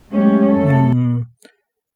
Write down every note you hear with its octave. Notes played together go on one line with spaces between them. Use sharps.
F#3 G#3 A3 C#4 G4
F#2 A3 A4